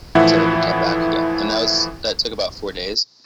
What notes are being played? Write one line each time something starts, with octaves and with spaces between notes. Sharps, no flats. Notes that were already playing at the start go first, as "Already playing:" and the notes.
A2 E3 F3 E4 E5 F#5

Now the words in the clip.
until they would come back again. And that was that took about four days.